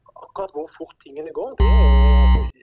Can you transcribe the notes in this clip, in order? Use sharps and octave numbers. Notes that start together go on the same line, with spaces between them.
B1